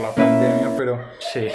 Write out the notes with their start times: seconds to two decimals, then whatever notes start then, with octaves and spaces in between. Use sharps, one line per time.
0.17 A#3 C#4 E4 B4 E5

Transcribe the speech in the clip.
la pandemia, pero Sí.